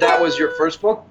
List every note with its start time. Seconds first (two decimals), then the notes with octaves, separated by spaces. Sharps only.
0.02 A#4
0.08 F#4
0.14 B4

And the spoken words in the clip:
that was your first book.